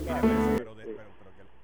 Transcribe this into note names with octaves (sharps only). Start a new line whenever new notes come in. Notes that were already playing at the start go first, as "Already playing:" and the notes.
Already playing: D2
B3
D2 A3
B3